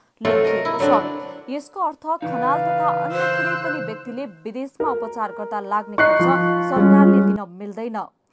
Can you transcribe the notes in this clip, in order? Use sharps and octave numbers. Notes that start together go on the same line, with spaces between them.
C3 F#3 A3 F4 A4
A#4 D#5
E4
D3 F#3 C4 D4
C#3 E3 D#4 B4 D5 F5
C5 E6 F#6
A#4
D#4 C#6 F#6 C7
F3 F4
G3 G#3 C#4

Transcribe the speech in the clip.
लेखिएको छ। यसको अर्थ खनाल तथा अन्य कुनै पनि व्यक्तिले विदेशमा उपचार गर्दा लाग्ने खर्च सरकारले दिन मिल्दैन।